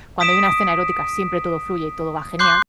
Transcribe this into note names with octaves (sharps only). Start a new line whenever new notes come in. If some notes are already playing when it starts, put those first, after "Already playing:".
D#6 B6 D7 E7
C6 D6 F#6 G6 C7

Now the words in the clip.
cuando hay una escena erótica siempre todo fluye y todo va genial